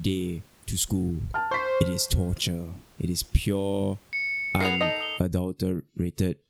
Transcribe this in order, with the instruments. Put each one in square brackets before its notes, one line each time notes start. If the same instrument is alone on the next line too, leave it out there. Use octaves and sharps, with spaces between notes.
[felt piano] A5 F6
[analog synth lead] C5 [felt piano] C#6 B6
[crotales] C#7
[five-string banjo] B3 G#4 A#4 [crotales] C7 F7
[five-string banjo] D#4 A4 D#5
[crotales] D#6 F7 G7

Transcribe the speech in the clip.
day to school. It is torture. It is pure, unadulterated